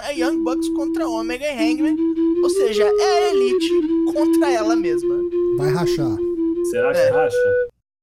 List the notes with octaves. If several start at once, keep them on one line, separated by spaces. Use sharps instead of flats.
E4
D#4
D#4
E4
E4
F4
G4
A4
G#4
G4
F#4
E4
F4
D#4
E4
F4
E4
F4
F4
E4
F4
F4
F4
F#4
F4
E4
F4
E4
F4
B4
C5
B4
B4